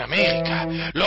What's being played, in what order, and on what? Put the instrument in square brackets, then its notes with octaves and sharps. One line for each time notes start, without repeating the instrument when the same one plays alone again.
[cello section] E3 [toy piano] C5 E5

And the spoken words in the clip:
America! Lo